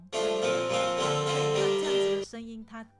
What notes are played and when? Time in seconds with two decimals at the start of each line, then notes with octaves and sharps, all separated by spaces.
0.13 F3 A3 D4 F4
0.42 A#2 F3 C4 F4
0.70 A#2 F3 C4 F4
0.98 D3 F3 C4 F4 A4
1.26 D3 F3 C4 F4 A4
1.54 D#3 G3 D4
1.83 D#3 G3 D4